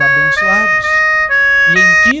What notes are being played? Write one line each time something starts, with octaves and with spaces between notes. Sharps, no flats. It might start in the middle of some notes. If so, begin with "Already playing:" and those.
Already playing: C#5
D#5
D#5
C#5
D#5